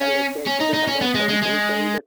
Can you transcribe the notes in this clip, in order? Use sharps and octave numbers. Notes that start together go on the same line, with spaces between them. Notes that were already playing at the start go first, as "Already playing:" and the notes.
Already playing: C#4
C#4
D#4
D#4
C#4
B3
G#3
G#3
G#3